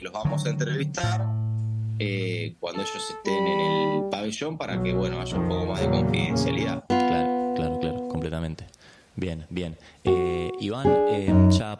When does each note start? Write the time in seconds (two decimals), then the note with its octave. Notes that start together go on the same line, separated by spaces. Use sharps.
0.25 D3 D#3 F#3
1.03 A2
2.74 A4
3.26 G3 B5
4.68 B1 B2 F#3
5.31 F2 D#3 F3
5.76 E2 A#2 C#3 F#3 G3 A#3
6.28 E2 A#2 C#3 A#3 C#4
6.90 B3 F4
10.07 F#4
10.85 D4 G#4
11.28 F#2 D#4